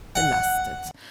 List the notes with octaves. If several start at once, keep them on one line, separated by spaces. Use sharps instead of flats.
F#5